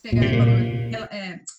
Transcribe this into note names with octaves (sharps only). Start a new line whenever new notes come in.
A#2
C3
A#2